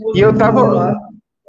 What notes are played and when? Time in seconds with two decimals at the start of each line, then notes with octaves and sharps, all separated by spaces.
0.14 C#3
0.21 B2
0.29 A3
0.36 G#3
0.43 C3